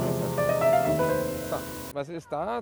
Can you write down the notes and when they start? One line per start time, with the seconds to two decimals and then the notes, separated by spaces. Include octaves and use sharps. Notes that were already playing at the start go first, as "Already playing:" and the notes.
Already playing: E2 C3 F3 G#3
0.38 D5
0.49 D#5
0.61 E5
0.73 F5
0.85 F1 D#2 D#3 E5
0.99 B4
1.09 C5